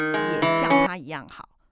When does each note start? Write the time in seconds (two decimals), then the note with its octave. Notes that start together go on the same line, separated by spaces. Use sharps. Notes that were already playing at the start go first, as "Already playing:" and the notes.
Already playing: D#3
0.14 G#3
0.42 E3
0.70 C#4